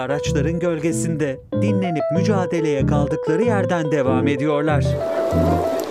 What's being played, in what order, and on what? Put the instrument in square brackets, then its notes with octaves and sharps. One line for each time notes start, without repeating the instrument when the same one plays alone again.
[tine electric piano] B4
D2 C3 E3
B2 A3 E4
A2 G#3 D4 C5
B4
F5
E5
A2 E3 A3 B4
B4
A4
D2 C3 E3 G#3 D4
C5
B4
A4
A2 F3 B3 B4
C5
B4
G#2 F3 B3 E4 A4
A4
C5
B4
E2 C3 E3 D5
D5
E5
E5
F2 E3 B3 D4 E5
F5
E5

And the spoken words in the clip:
araçların gölgesinde dinlenip mücadeleye kaldıkları yerden devam ediyorlar.